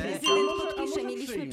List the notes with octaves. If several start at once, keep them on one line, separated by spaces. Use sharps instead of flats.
G4 C6 F7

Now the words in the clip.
prezydent A może- a podpisze. może Mieliśmy przyjmie?